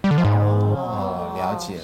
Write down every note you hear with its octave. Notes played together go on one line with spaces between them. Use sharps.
G3
D3
F3
G#2